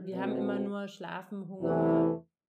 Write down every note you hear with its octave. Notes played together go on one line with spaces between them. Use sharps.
B2 A3 C4 F#4
E2 C3 E3 A3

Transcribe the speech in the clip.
Wir mhm. haben immer nur Schlafen, Hunger.